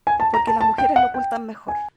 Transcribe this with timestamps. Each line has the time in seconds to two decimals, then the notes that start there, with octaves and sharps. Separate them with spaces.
0.07 G#5
0.20 A5
0.34 A#5
0.47 A5
0.61 A5
0.78 G5
0.96 F#5
1.14 G5
1.68 G#5